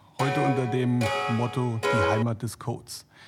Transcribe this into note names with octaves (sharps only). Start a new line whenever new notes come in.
C#3 F#3 B3
F#3 C#4 G#4
G#3 C#4 E4 B4